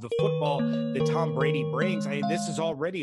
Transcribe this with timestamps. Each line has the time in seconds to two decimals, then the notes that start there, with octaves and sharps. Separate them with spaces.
0.12 A#4
0.19 D#3 B4
0.46 C#5
0.59 A#3
0.73 C#5
1.00 D#3 A#4
1.40 D#3 A#4
1.82 G#3 C#5
2.22 G#3 F5